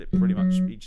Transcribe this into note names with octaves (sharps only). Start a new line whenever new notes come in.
F#3
F#3